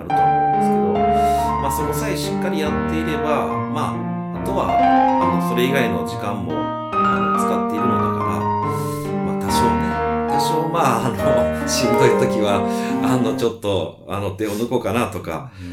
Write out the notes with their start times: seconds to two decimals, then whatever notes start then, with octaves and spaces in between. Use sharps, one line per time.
0.10 D3 G5
0.53 G#3
0.95 D2 F5
1.16 F5
1.38 D2 A#5
1.49 C6
1.59 A#5
1.80 D3
2.23 G3
2.66 D#2
3.09 A#3
3.50 A#2 C6
3.94 F3
4.36 C2
4.69 F5
4.79 C4 G5
4.96 G#5
5.08 A#5
5.21 F3 C6
5.65 A#3
6.07 A#2
6.50 D#4
6.92 G3 D#6
7.04 F6
7.16 D#6
7.34 A#3 D6
7.77 G#2 D#6
7.99 D6
8.20 G#2 C6
8.41 A#5
8.63 D3 C6
9.05 G3
9.48 D#2 A#5
9.91 A#3
10.28 G#5
10.33 D3 A#5
10.75 G3
11.19 D#2 D#5
11.61 D4
11.83 G#4
11.94 A#4
12.03 G3 C5
12.46 A#3
12.89 C3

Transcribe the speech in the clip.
あるとは思うんですけど、まあそこさえしっかりやっていれば、まあ、あとは、あの、それ以外の時間も、あの、使っているのだから、まあ多少ね、多少まあ、あの、しんどい時は、あの、ちょっと、あの、手を抜こうかなとか、